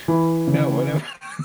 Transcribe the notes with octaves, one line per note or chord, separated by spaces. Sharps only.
E3
C#3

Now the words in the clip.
Yeah, whatever,